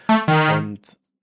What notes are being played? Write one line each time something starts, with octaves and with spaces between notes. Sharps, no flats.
A3
D#3